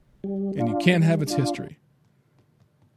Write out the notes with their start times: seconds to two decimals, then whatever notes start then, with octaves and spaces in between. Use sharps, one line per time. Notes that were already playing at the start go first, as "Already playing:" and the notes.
0.24 G3
0.58 D4 F4
0.93 G3
1.27 D4 F4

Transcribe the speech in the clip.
and you can't have its history.